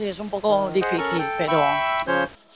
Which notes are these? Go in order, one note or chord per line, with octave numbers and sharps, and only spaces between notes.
D#3
G#4 C5 D#5 F#5
C#4 A4 A#4 A#5 C#6
A4 G5
E5 G5 B5 C#6 E6
C#3 F3 C#4 C5 C#5 G6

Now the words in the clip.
Y es un poco difícil, pero...